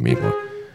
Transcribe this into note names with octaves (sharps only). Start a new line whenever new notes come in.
F4
C5
G#4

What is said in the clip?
mismos.